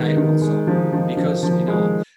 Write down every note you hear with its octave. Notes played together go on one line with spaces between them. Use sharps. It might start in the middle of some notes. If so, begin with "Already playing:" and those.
Already playing: D#3 G#3 B3 D#4
D#3
G#3
F3
F3
F3
F3
G#3